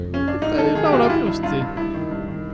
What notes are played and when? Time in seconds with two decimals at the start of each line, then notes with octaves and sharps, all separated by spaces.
0.14 C#4
0.28 D4
0.42 G#2 D#4
0.58 D#3 A4
0.75 D#3 G#4
0.86 G4
0.92 G#2 F#4
1.02 F4
1.10 D#3 E4
1.26 G2
1.43 G2 F4
1.60 G2
1.77 G2 E4
1.94 D#3
2.11 G2
2.28 D#3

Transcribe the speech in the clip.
nagu, ta laulab ilusti.